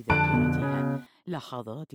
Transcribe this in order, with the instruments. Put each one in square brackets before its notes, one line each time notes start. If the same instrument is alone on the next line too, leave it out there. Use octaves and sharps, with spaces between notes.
[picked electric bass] F2 D3 [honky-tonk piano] A5 F#6 D7
[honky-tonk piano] B2
[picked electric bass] C#3